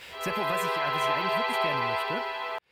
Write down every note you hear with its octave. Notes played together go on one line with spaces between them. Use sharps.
G4 G#4 B4 E5 A5 C6